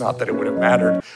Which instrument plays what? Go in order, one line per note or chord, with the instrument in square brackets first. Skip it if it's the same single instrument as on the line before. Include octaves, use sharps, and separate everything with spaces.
[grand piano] B2
A#3 C#4 G#4 B4
[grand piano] F#3 [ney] D#5
[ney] D#5
[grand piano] C#4